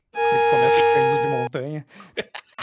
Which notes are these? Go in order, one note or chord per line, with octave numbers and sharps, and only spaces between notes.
A#4 G#5